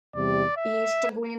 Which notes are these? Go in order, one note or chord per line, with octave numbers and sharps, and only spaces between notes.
E2 C3 G3 D5
E5